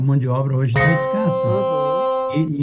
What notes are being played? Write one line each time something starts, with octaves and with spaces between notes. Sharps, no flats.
C#3 C4 A#6 C#7